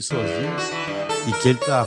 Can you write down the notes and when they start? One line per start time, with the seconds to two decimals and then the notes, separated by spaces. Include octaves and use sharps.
0.10 E2
0.43 D3
0.58 F#4
0.71 E3
0.87 G2
1.09 A4
1.32 A#4
1.61 C#5